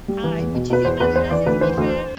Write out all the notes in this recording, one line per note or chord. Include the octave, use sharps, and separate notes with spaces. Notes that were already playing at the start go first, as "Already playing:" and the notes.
G3
E3
E2
B2
B2 B4
E2 C5
E2 B4
E2 C5
E3 D5
D2 B4
E3 C5
D2